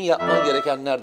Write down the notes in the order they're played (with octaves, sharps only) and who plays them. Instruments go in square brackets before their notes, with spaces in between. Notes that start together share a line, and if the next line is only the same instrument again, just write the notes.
[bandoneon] F2 E5
D5
E5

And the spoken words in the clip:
yapman gerekenler